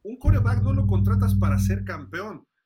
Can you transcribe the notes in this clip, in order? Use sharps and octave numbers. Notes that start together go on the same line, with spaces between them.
A#1 G2